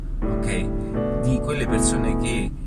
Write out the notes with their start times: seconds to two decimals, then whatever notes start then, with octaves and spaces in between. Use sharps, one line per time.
0.22 A2 G3 D4
0.94 B2 A3 D4
1.66 E2 B2 A3 E4